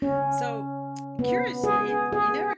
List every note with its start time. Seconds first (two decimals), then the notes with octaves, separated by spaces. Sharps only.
0.02 C#4
1.19 B3
1.64 G#4
2.12 G#4